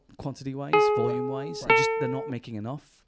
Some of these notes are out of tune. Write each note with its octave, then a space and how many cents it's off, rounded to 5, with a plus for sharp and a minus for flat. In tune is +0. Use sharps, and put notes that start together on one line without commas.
G#4 +20
A4 +35